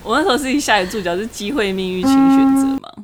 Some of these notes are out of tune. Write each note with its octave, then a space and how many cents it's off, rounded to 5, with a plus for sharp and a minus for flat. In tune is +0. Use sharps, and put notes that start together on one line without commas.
C#4 -40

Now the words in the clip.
我那时候是下一个注脚是机会、命运，请选择嘛。